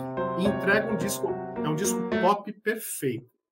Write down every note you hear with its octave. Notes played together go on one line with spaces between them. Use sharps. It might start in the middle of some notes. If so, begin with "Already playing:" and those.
Already playing: C3
F#3 C5
C3 C#5
C3 C#5
A#4
C3 C5
F#3 F#4
F#3 A#3
F#3 A#3
F#3 A3